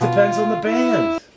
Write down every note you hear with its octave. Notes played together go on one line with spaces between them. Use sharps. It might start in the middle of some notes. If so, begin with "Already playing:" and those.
Already playing: B2 B3 F4
E4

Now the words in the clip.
depends on the band.